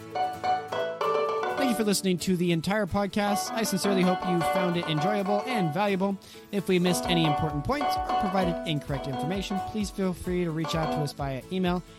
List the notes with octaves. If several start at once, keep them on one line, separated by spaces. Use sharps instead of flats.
D5 F#5
D5 F#5
B4 E5
A4 D5
A4 D5
A4 D5
F#4 B4
D4 F#4
D4 F#4
B3 E4
D4
B3 E4
D4 F#4
D4 F#4
D4 F#4
D4
D4
D4
D4 F#4
F#4
A4
D4 F#4
B3 E4
B3 E4
D4 F#4
D4 F#4
D4 F#4
F#4
B3 E4
B3 E4
B3
D4
D4 F#4
D4
B3 E4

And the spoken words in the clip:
Thank you for listening to the entire podcast. I sincerely hope you found it enjoyable and valuable. If we missed any important points or provided incorrect information, please feel free to reach out to us via email